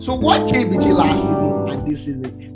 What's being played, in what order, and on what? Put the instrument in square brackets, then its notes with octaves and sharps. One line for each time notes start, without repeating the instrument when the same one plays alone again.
[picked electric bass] G#2 [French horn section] D#4 F4 A4
[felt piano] F#2 D4 [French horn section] E3 F#3 G3